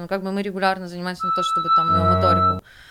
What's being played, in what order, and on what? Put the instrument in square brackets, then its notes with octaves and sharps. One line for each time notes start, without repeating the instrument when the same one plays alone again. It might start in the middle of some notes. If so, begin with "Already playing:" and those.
[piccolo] E6
[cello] F#2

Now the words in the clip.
Ну, как бы мы регулярно занимаемся на то, чтобы там ее моторику